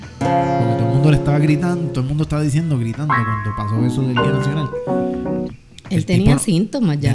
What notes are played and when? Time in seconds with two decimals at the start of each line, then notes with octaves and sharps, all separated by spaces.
0.21 C#3 F3
3.10 C6 C#6 E6 G#6 A#6 B6
3.76 G#2 B2
4.16 D2 G3 A#4 C6 F#6 F7
4.72 B4
4.87 F#3 B3 C#4 F#4
5.23 D#2 F#3 B3